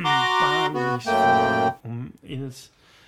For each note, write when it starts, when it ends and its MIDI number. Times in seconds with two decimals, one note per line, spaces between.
0.05 0.66 66
0.05 0.66 82
0.05 0.66 84
0.05 0.66 86
0.74 0.95 59
0.74 0.95 66
1.06 1.68 42
1.06 1.68 57
1.06 1.68 58
1.06 1.68 79